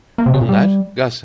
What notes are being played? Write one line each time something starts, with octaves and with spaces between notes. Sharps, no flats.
A#3
C3
C#3
A#2
G3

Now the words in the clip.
Bunlar gaz